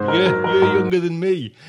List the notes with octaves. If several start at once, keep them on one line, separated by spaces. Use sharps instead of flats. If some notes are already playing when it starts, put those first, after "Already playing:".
Already playing: G#2 C5
A#4
F#3 A#4
A#4
G#2 A#4